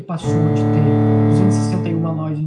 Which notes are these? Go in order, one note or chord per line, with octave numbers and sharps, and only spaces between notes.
A2 D3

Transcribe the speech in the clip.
passou de ter 261 lojas em